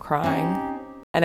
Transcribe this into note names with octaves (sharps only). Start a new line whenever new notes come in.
C4 C#4 D#4 G4